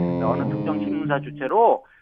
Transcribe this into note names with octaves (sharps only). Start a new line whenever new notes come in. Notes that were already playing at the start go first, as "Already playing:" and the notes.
Already playing: F2 F3 C4
C3
C3
A2
G#2 D3
D4
D4
D3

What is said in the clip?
어느 특정 신문사 주최로